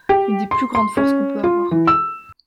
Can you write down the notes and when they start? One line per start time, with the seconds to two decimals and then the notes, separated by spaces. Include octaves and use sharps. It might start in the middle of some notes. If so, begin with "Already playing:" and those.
0.09 G4
0.51 C6
0.75 C6
0.97 C#4
1.44 F4
1.71 E3
1.87 E6